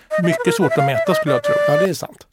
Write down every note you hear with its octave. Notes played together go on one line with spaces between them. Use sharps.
D#5
D#5
E5
B4
A#4
B4
E5
F5
E5
D5
D#5
D5
D5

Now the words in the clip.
Mm. Mycket svårt att mäta skulle jag tro. Ja, det är sant.